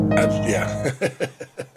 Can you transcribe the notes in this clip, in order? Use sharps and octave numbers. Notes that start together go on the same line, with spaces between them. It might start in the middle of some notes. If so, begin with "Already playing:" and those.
Already playing: A#1 G#2 D#3
D#5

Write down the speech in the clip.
I'm, yeah.